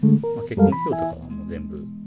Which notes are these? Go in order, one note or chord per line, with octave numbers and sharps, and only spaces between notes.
D3 G#3 A3
A#4
F#2 G3 G#3 A4 A#4 F5
B5
E4 E5 G#5